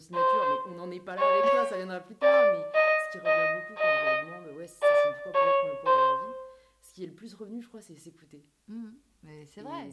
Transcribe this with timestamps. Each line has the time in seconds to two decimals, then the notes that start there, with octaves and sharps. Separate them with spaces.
0.15 C5
1.19 C#5
2.23 D5
2.75 D#5
3.26 D#5
3.79 D#5
4.83 D5
5.35 C#5
5.87 C5